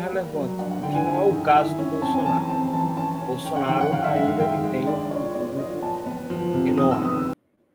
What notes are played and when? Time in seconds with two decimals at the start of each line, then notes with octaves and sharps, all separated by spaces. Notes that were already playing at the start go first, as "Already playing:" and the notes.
Already playing: G3 F5
0.12 A#3
0.35 F#3
0.59 D4 F#5
0.71 F#5
0.83 D3 G5
0.95 G#5
1.07 E4
1.31 D#3
1.55 E4
1.79 C#4
2.02 C4 A5
2.14 G#5
2.26 E3 A5
2.38 A#5
2.49 C4 A5
2.73 E3 A5
2.97 C#4 A5
3.21 C#4
3.45 C#4 G5
3.56 F#5
3.69 D#3 G5
3.81 F#5
3.92 D#3 F5
4.04 E5
4.16 G#3 E5
4.28 F5
4.40 D#3 G5
4.63 G#3
4.87 D4 D5
5.11 F4 C#5
5.35 B3 D5
5.59 F4 D#5
5.82 B3 A5
6.06 B3
6.30 F3
6.54 C3
6.78 D#3 D#6
6.91 E6
7.02 B3 D#6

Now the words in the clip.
relevante, o que não é o caso do Bolsonaro. O Bolsonaro ainda ele tem um público enorme